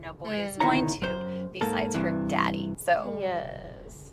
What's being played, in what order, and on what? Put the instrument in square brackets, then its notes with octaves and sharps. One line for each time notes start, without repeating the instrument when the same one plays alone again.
[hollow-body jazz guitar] D2 B2 D#3 E4 C#5 A#5
F#2 C5
G#2 A#3 A4
G2 C3 E3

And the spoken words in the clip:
No boy is Mm. going to, besides her daddy. So, yes.